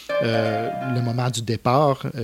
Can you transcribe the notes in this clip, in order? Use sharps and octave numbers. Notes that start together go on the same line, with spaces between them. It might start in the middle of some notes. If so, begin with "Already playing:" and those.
E3 C5 D5
G#3 C4 F4 D#5 F5
D#5 F5
E3
G#3 C4 F4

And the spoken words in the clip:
euh, le moment du départ